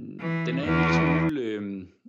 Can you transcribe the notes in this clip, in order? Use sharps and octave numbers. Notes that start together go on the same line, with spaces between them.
E3
E2